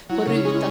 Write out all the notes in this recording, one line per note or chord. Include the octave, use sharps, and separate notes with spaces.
F#3 E4
C#3 D#4
E4
G#3 G#4
E4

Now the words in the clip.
på ruta